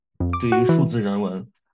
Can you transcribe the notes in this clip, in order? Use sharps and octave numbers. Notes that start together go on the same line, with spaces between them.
F2
D6
F#4
E3